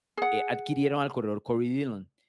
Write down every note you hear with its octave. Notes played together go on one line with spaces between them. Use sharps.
G#4 F#5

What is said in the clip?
eh, adquirieron al corredor Corey Dillon,